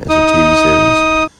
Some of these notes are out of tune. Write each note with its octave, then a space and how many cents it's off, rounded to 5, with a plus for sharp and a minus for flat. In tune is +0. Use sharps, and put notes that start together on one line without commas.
D#4 +25 D#6 +0